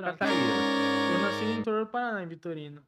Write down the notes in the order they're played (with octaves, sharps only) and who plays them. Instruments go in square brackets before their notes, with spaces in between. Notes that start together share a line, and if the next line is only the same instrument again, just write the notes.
[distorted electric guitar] G#2 [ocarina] C#4 [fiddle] A#4 D5 [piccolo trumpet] C#5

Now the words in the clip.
Catarina. Eu nasci no interior do Paraná, em Vitorino.